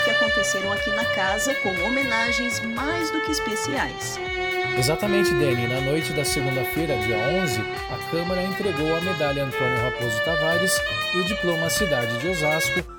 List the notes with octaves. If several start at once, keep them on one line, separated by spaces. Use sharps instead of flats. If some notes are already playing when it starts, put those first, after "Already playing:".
Already playing: D5
D5
C#5
A4
G4
F#4
F4
F#4
F#4
F#4
G4
G#4
A4
D5
D#5
D5
C#5